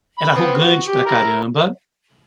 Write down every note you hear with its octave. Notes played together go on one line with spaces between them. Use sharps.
B5
B3 C4
F#4
G4
E4 A#4 A#5